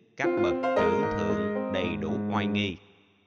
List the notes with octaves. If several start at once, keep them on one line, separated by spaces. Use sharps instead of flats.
C4 F4
F4
C4
C5 F5
G#3 A#4 D#5
G#2
G#3
C4
G#2
G#2
G#2